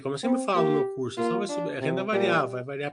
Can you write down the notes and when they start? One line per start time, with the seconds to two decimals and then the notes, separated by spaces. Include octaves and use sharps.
0.23 C4
0.55 A#3 G4
1.18 A#3 F4
1.49 D4
1.81 C3
2.12 A#2 G3